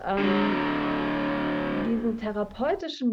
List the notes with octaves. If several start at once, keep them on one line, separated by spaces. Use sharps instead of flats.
D3 F#3